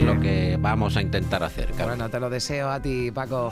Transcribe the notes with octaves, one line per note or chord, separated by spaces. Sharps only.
D#2 A#2 D#3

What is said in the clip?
Lo que vamos a intentar hacer. Bueno, te lo deseo a ti, Paco.